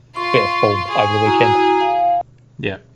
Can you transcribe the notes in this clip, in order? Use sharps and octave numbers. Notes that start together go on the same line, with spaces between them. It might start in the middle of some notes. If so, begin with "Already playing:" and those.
F4 C6 C#6
G#4
E4 F#4 A#5
F5